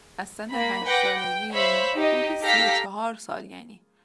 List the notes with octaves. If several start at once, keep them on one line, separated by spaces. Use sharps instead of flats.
A#3 B5
B4 F#5 G5 D6 A#6
G5
C5 C#5 E5 F5 B5
D#4 G4 D#5
G4 A4 F5 A#5 F6 B6